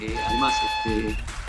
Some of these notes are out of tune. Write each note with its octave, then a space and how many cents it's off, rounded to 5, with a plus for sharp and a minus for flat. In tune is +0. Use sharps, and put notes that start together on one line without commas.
A5 -35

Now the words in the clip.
además este,